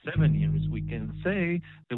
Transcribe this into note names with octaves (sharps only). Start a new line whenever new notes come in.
G1 D#3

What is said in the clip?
seven years, we can say there